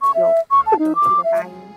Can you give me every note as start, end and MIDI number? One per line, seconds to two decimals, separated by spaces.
0.02 0.11 85
0.15 0.40 76
0.51 0.61 85
0.66 0.76 81
0.79 0.93 63
0.95 1.20 86
1.24 1.39 76